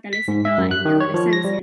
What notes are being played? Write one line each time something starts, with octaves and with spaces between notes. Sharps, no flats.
B6
G#2
E5
F#2
F#6
D#3
C#5
F3
A#6
G3